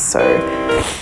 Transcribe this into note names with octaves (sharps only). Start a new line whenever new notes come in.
C3 D#3 G3 C4 E4 B4
A#4